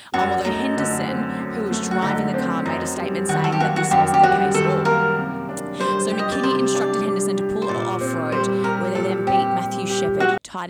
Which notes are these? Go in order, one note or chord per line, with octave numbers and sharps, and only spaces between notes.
F#2 F#4
A3 D#4
D3
C4
F#2
A3
F#4
D3 D#4
C4
F#2 D#4
G3
D#3 F#4
A4
G4
A#3 F#4
F#4
F#2 G4
G4
G3 F#4
D#3 A4
A#3 A#4
C3
D4
G3 C5
G4
D#5
D5
C3 C5
D4 D5
G3
G4
C5
A#2 D5
C4
G3 C5
G4 A#4
A#2 A4
C4 G4
G3
G4
F#4